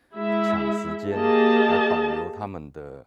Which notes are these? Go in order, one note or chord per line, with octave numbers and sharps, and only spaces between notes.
G#3 E4 E5
A#3 G4 G#4 D#5 A5